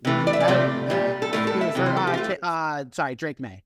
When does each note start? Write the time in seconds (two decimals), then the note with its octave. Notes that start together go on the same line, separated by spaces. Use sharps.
0.05 C3 E3 A3
0.27 D5
0.33 E5
0.40 D5
0.48 C3 F3 A3
0.90 A#2 G3
1.22 A4
1.33 A2 E3 A3 A#4
1.47 A4
1.61 E5
1.75 C3 E3
1.86 C5
1.97 A4
2.07 G4
2.14 F4
2.17 A3